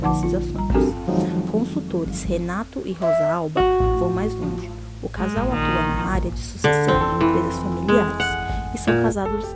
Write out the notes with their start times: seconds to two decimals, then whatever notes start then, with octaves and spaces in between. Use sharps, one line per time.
0.02 D3 F3 D#4 F#5 A5 D6
0.23 F4
0.56 G3 A#5
0.74 C4 D4 F#4 G4 A4 A#4
1.07 D#3 F3 F#3 G#3 D#4
3.02 E5
3.57 F#4
5.16 G#3
5.52 D#3
6.64 D3
6.88 C4
7.21 E3
7.88 G#3
8.20 F#5
8.87 A#2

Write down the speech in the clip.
desses assuntos. Consultores Renato e Rosa Alba vão mais longe. O casal atua na área de sucessão de empresas familiares e são casados